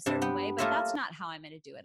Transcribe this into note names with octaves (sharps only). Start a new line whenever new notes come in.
G2 C3 A5
B3 G5
A3 A#3 F4 C#5 E5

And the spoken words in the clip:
certain way, but that's not how I'm going to do it.